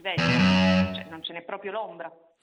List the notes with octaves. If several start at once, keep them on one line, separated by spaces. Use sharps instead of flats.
E2
B2
F#2